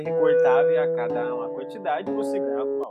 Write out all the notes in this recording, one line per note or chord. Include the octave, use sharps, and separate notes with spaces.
E3
D3
C#3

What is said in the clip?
recortava e a cada uma quantidade você ganhava uma